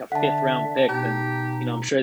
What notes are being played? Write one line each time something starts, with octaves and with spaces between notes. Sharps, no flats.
D3 D4 E5 F#5 A5
B2 D#4 G4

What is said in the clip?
a fifth round pick, then you know I'm sure